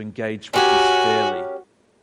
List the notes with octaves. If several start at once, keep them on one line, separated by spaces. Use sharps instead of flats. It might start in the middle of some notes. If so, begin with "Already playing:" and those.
C#4 F#4 G4 A#4 G#5